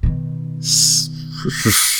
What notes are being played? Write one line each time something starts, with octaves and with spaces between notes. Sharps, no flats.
B2 D#3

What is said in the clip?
S-